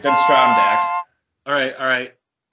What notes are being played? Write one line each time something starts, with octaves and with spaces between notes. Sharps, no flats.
F5 A5 C6